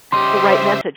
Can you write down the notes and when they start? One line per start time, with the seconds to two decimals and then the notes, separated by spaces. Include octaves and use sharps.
0.12 C#3 G3 G4 C5 D#5 E5 C6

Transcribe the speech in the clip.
the right message.